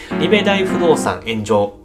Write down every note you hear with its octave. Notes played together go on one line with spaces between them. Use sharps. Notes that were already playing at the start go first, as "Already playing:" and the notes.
A2 F#3 A3 C#4
B2 G3 C4 F4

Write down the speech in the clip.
リベ大不動産炎上。